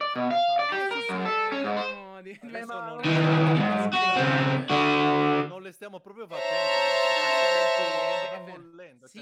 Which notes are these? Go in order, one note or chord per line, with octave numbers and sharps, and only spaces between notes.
D5
B2
F5
D5
G4
A#4
F#2
A4
C#4
G#2
C5
D#3 E3
D#2 G#2
F#4
C#3 C4
D3 F#4
C5 C#5 E5 A5 A#5